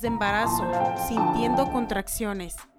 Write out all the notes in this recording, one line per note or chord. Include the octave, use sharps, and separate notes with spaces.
C2 A#5
C6
A#2 F3 A5
C5
F5
F2 G5
D3 F3 A5
F2 G5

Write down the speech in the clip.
de embarazo, sintiendo contracciones.